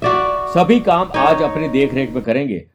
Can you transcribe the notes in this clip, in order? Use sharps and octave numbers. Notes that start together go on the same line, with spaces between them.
F#4 D5 E5
D#4 C#5